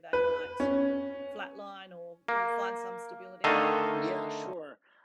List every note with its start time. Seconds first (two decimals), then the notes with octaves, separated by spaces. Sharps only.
0.13 B4
0.60 C#4
2.28 A#3
3.44 D3 D#3 A3 A4 D#5 F5